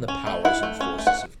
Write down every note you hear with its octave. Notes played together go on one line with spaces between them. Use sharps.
C#4
A3
E4 F#5
A3
C#4
A3
F#5